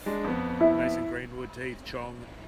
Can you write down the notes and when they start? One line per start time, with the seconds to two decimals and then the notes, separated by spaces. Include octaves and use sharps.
0.06 G#3 D4
0.24 F2 B3
0.61 E4